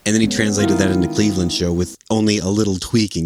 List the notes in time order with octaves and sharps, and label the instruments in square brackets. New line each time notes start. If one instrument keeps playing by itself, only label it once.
[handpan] G#3 B3 C#4
[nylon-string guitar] D#3 F4 [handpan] C4 E4 A#4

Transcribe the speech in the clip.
And then he translated that into Cleveland show with only a little tweaking.